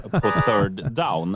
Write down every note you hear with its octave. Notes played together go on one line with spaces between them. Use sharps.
G#4 B4 D5 A#5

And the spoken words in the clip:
på third down.